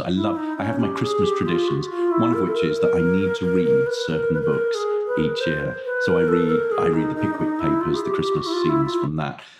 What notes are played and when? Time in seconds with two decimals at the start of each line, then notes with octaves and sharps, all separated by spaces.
0.14 E4
0.37 D#4
0.58 C#4
0.80 G4
1.02 G#4
1.23 G4
1.45 F4
1.68 F#4
1.90 F4
2.11 E4
2.34 A#4
2.46 A4
2.55 A#4
2.77 A#4
3.43 A#4
3.65 A#4
3.87 B4
4.09 A#4
4.33 B4
4.42 A#4
4.74 G#4
5.07 B4
5.19 A#4
5.40 C5
5.85 B4
6.06 A#4
6.28 A4
6.50 A#4
6.72 G#4
6.94 D#4
7.16 D#4
7.33 D4
7.38 D#4
7.59 E4
7.81 F4
7.95 G#4
8.04 G4
8.20 G4
8.36 F#4
8.47 E4
8.53 F4
8.69 E4
8.85 F4